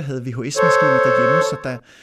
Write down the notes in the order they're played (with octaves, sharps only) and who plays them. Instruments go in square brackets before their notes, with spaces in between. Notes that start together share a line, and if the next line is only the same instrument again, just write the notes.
[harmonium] A4 C5 C#5